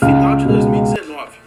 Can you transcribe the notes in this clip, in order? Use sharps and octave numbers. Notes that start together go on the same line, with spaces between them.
C#2 F6
B2 G#3